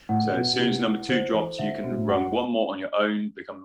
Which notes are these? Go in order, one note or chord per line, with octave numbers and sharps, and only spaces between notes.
A2 F#5
B2 B4
B2
C3 E4
E4
D3 C5
E3 A4
D3 E5
B2 F#4
A2
F#2 F#5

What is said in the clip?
So yeah. as soon as number two drops, you can run one more on your own, become